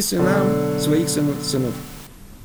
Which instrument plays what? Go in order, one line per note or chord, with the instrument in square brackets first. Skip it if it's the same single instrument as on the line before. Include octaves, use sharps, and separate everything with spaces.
[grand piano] B2 D3 F#3